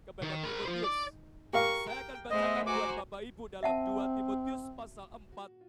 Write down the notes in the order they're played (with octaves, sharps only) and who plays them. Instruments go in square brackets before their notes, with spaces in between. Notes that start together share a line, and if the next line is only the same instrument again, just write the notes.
[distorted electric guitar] D#3
A#4 B5
F4 C5
D5
[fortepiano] G4 A#4 F5 [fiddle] C#6
[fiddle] G5
[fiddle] G#3 C5 [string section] A3 B3 E5 [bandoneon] D#5
[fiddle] F#4 C5 [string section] G#5 A#5 [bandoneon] D6
[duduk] C4 [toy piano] E5 F#5 A5